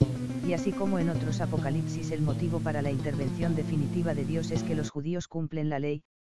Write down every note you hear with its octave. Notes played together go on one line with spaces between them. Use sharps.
B2 D4
B3
C4
C#4
C4
C4
C4
C#4
A#2 C4
G3
F#3
D#3
A2
E3
D#3
E3
F#3
F3
A2 F3
A2 F#3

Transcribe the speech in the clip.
Y así como en otros apocalipsis el motivo para la intervención definitiva de Dios es que los judíos cumplen la ley,